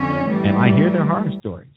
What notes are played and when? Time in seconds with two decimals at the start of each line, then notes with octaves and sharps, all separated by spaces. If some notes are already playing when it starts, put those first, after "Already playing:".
Already playing: F2 D3 C#4
0.25 A2 E3 G3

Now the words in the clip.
and I hear their horror stories.